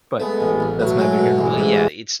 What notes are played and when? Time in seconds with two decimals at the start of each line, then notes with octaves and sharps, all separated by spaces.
0.20 G#3 A3 B3
0.40 A1
0.60 A1
0.79 B2 F#3 A3
0.99 G#3
1.18 B2
1.38 A1 E3 G#3
1.58 G#2